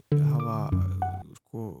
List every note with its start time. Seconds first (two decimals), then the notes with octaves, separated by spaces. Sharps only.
0.12 D3
0.40 D6
0.72 F#2
1.02 F#5